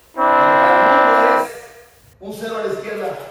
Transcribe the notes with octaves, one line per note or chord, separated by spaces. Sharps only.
C4 D4 E4